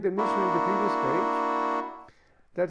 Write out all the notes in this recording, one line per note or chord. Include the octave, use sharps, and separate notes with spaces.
A#3 D4 E4 F#4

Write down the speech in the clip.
the Mishnah in the previous page that